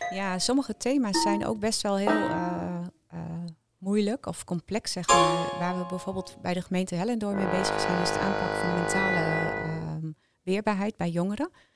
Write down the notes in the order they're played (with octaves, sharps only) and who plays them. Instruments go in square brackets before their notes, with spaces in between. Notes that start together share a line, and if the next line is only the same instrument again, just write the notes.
[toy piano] F5
E4
[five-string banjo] D#4 E4 A#5
[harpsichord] F4 A4 C#5 G#5 C6 D6
[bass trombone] G#1 [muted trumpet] B4